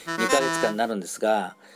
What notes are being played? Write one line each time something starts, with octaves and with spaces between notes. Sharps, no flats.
E3
F#3
C4
E3